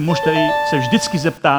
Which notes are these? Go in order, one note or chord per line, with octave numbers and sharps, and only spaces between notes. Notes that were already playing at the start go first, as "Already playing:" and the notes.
C#5 A5
A#4
E5
D5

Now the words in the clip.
muž, který se vždycky zeptá